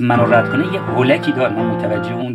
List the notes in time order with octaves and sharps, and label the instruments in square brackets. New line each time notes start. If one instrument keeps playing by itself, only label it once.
[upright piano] A2 E3 G3 D6
F6
F6
A#2 F3
G6
A#2 F3
F6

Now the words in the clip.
منو رد کنه یه هولکی داد. من متوجه اون